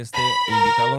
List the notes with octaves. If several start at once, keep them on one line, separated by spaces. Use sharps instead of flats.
B5
A#4